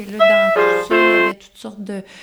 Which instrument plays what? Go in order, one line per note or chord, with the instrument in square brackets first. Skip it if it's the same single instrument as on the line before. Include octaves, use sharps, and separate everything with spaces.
[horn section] E5
F3 G3 G#4 C5
A3 C4 F4 C5